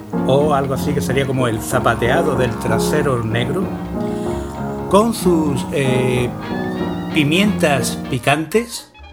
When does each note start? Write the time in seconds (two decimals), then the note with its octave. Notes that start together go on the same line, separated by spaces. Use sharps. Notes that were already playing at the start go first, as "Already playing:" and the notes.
Already playing: G#2
0.13 F3 A#3 C#4
0.44 F1
0.76 F2 C#3
1.08 G#2
1.39 D#3 A#3
1.71 C#2
2.03 C#3 F#3 C#4
2.35 C#2
2.67 C#3 F3 G#3
2.98 G#2
3.30 D#3 F#3 A#3
3.62 A#1
3.94 A#2 G#3 D#4
4.26 C#2
4.58 C#3 G#3
4.89 G#1
5.21 F#2 F3
5.53 B1
5.85 A#2 G#3 D#4
6.17 G#1
6.48 G#2 D#3 F#3 B3
6.80 A#1
7.12 G#2 F#3
7.43 F2
7.75 D#3 A#3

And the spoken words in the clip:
o algo así que sería como el zapateado del trasero negro, con sus eh, pimientas picantes,